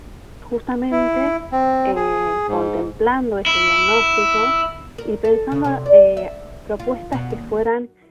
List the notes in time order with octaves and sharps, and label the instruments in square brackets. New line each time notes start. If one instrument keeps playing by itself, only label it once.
[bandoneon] E4
C4
G#4
G#2
[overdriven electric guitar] E4
[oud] A#4
A4
C#3
C3
D5
E5
F4
B2
D#2